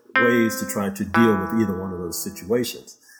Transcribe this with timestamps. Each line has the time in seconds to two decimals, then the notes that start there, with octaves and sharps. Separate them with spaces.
0.16 C4
1.14 E3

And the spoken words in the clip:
ways to try to deal with either one of those situations.